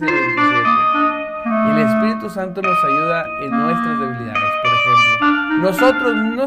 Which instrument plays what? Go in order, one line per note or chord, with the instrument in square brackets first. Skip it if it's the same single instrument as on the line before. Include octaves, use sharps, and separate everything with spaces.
[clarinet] D#4
[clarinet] F4 [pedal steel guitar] C5
[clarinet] D4 [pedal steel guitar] D5
[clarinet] A#3 [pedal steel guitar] D#5
[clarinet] D4
A#3
A3
[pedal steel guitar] D#5
[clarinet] A#3
[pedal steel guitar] D#5
D5
D5
[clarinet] D4 [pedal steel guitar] F5
[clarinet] D#4
[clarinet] D4 [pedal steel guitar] F5
[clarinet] D4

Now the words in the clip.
y el 27. El Espíritu Santo nos ayuda en nuestras debilidades. Por ejemplo, nosotros no